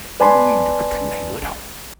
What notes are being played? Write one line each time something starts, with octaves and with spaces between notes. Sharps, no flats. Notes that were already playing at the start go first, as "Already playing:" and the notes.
B4 D5 G#5 A5 B5 C6